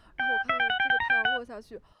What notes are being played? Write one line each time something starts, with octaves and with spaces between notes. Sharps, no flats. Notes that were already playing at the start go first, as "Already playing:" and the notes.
G5
E5
G5
F#5
G5
G5
A#5
G5
F#5